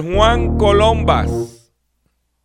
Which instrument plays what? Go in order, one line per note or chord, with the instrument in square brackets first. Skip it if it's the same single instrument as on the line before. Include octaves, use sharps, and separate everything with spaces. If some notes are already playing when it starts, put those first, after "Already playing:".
[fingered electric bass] D#1 [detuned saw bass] A#2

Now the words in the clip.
Juan Colombas.